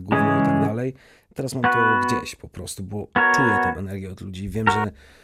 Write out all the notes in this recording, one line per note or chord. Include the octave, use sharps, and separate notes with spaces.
C#3 E3 G#3 C#4 G#4
B3 F#4 B4
B3 F#4 A#4 C#5
F#4 A#4